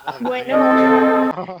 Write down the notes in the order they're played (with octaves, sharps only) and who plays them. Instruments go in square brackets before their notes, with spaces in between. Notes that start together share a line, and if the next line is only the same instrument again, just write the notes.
[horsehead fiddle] C4 A4 [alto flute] D#5